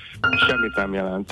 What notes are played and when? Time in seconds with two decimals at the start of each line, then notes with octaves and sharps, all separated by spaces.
0.24 F6
0.33 D#7
0.42 F6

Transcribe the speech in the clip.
semmit nem jelent.